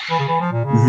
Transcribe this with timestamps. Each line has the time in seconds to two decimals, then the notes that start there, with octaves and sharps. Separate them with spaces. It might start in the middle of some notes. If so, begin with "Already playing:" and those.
0.10 E3
0.19 C#3
0.28 E3
0.40 F3
0.52 A#2
0.65 C#3